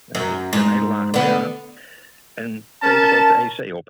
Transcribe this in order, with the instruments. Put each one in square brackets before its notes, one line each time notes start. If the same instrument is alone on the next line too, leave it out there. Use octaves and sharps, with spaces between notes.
[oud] F#2
G#2
D3 B3
[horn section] C#4 A#4 A5